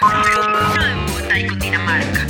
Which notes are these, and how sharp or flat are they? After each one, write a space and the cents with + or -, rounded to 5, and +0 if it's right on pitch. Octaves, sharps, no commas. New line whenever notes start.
G#3 +30